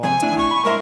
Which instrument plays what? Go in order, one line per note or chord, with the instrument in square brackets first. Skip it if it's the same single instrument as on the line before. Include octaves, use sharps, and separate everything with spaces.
[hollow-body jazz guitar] F2 C3 [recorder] G#5
[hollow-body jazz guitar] A2 D4 E4
[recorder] C#6
[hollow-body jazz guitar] B5
[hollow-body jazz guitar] G#2 E5 C6 [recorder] A#4